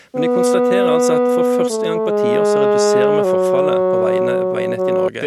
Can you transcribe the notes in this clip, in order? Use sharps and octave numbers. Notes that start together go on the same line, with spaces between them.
B3
A3
G#3
F#3
F#3